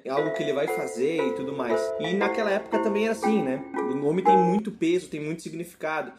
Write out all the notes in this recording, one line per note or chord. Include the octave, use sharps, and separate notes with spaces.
F4 A4 C5 F5
E5
F5
F4 A4 C5 F#5
F4 A4 C5
F4 A4 C5 E5
F5
E4 G4 C5 F#5
E4 G4 C5
C#4 F4 G#4 G5
C#4 F4 G#4
D#4 F#4 A#4 C#5 G#5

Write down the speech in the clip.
É algo que ele vai fazer e tudo mais. E naquela época também era assim, né? O nome tem muito peso, tem muito significado.